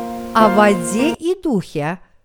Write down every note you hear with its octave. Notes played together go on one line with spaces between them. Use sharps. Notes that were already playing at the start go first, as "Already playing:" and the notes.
Already playing: A#3 F4 C5 F5
A#3 F4 C5 F5
A#3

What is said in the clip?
о воде и духе,